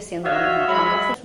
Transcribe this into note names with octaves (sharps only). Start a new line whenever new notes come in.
F4 F#4 C#5 D#5 E5
F#3 G#3 E5 B5